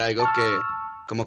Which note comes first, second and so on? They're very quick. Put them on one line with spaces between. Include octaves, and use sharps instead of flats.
A5 C#6 F6 E6